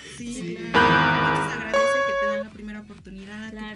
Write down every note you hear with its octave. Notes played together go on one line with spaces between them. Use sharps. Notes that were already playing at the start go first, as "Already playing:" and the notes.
G#1 E2 A#4 B5 F#6 G6
C#5 C#6